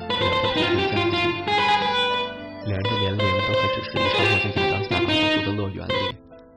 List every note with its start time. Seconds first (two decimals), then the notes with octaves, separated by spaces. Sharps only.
0.10 B4
0.22 C5
0.33 C5
0.44 B4
0.56 D#4
0.62 F4
0.79 G4
0.96 F4
1.13 F4
1.48 G#4
1.58 B4
1.68 G#4
1.82 B4
2.85 B4
3.20 C5
3.40 C5
3.54 C5
3.97 C5
4.05 B4
4.14 G#4
4.19 F4
4.23 G4
4.57 G4
4.91 F4
5.09 D#4
5.90 C5
5.95 B4